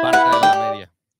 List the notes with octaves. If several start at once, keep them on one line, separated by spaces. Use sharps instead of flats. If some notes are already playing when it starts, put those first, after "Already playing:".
Already playing: E4
B4 F#5
D5
G5
G4